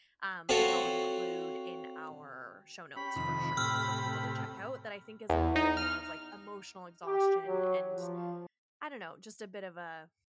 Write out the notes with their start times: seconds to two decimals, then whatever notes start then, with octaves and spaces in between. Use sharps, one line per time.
0.49 C4 F4 F#4 A4 C#5
2.96 C#4 G4 B5
3.16 F2 C3 D#3
3.57 A2 C3 G4 E6 F6
5.30 E2
5.56 D#4
5.77 F6
7.05 G4
7.47 F#3
7.94 F3